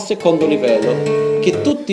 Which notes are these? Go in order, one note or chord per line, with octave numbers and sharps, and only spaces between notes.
A4
G#3
A#4
D3
A3
G#2